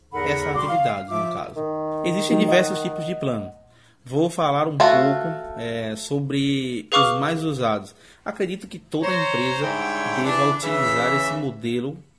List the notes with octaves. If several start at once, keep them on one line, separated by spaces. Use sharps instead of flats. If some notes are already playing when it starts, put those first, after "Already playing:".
E2 G#2 D3 A#4 F#5 B5
B2 G3 F#4 C6 D6
F5
F3 F4 E5 D6
D#3
F#3 D#4 G4
D#5 F#5
A3 F4 F#4
G#4 B4 F5 C#6 D6 F6
C5 C#5 A#5
G#2 D3 G3 E4 C#5 G5
E3 D4
C#3 E3 E5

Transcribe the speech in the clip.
essa atividade, no caso? Existem diversos tipos de plano. Vou falar um pouco é, sobre os mais usados. Acredito que toda empresa deva utilizar esse modelo